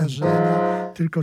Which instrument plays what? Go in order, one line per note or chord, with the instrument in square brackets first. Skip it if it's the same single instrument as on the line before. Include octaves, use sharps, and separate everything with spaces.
[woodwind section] G#2 F3 F#3